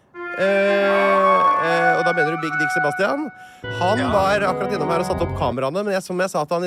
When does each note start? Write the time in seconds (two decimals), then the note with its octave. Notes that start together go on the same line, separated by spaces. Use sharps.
0.15 F4
0.47 G5
0.66 F4
0.80 C#4
0.93 C#6
1.45 D4
1.68 F#5
2.05 F#5
2.25 D6
2.38 E6
2.50 F#5
3.64 F#2 A2 B4
4.08 E2 D3 G#3
4.46 B3
4.79 F#3 G#3
5.13 F#1 E2 C3